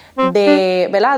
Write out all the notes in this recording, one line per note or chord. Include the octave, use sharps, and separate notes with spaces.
C4
D4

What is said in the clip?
de ¿verdad?